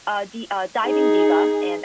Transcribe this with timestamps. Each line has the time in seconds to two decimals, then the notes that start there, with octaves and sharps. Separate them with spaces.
0.86 D#4 G#4